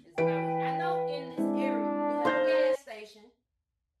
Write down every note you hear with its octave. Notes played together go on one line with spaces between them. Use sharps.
E3 B4 G5 D7
G#3 C4 D4 E4
D#4 C5 F5 G6 A#6